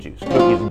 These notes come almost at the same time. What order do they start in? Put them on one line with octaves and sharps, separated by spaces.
G3 C#4 F3 E4 F4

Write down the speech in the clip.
juice, cookies and